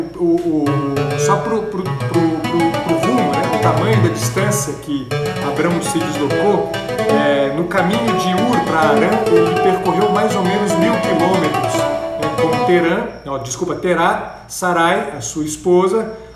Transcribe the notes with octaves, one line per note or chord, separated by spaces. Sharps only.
C#3
D3
D3
C#3
B2
E3
B3
C#4
D4
E4
F#4
D4
C#4
B3
A3
B2
B2
A2
B2
C#3
D3
F#3
F#3
G3
G3
G3
C#4
F#3
G3
E3
G3
B3
A3
C#4
C#4
D4
F#4
D4
C#4
G3
A3
F#4
G4
A4
G4
F#4
G4
F#4
F#4
D4
B3
G3
E4
D4
C#4
B3
C#4
D4
F#4
G4
E4
E4
D4
C#4
B3
B3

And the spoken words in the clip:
o, o, o só para o rumo, né, o tamanho da distância que Abraão se deslocou, é, no caminho de Ur para Arã, ele percorreu mais ou menos mil quilômetros, né, com Terã, ó, desculpa, Terá, Sarai, a sua esposa,